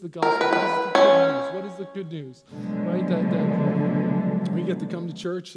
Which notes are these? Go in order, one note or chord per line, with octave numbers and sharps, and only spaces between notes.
A#4
B4
B4
C#4
B2 D3 F3 F#3 G#3 A3